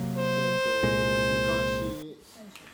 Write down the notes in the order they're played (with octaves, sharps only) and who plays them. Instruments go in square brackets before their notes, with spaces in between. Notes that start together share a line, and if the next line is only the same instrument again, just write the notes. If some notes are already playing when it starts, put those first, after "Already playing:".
Already playing: [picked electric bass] C3 F#3 A#3
[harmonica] C5
[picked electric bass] C2 A#2 G#3